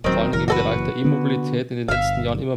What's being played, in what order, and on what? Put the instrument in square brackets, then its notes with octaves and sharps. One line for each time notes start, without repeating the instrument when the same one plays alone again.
[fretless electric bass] D#1 F#3 [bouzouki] D#3 C4
[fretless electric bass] F#1 E3 [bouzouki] A#4
[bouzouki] F#4 A4 B4
[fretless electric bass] D3 B3
[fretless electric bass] G1 [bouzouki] E5 F5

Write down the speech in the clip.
vor allen Dingen im Bereich der E-Mobilität in den letzten Jahren immer